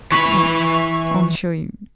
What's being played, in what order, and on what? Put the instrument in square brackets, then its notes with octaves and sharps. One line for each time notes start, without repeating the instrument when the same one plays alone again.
[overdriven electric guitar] E3 B5 [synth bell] C#6